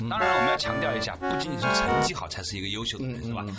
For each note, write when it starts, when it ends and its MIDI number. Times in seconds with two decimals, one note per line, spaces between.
0.20 0.55 66
0.20 0.55 73
0.20 0.55 77
0.20 0.55 81
0.63 1.03 45
0.63 1.03 74
1.22 1.42 61
1.22 1.42 66
1.44 1.60 53
1.63 1.86 55
1.63 1.86 57
1.63 1.86 72
1.63 1.86 80
1.63 1.86 85
1.63 1.86 89
1.87 2.06 38
1.87 2.06 56
1.87 2.06 59
1.87 2.06 66
1.87 2.06 70
1.87 2.06 78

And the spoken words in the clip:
当然我们要强调一下，不仅仅是成绩好才是一个优秀的人，是吧？